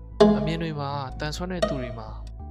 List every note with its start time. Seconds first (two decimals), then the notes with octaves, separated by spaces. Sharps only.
0.21 G#3
1.63 D#5